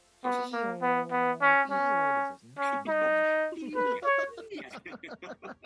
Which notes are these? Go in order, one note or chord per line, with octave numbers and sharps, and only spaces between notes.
B3
A#3
B3
B3
C#4
C#4
C#4
D#4
B4
C#5